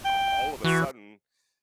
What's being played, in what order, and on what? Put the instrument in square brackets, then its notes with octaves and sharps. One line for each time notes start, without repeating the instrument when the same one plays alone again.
[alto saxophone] G5
[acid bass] E3 [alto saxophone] F#4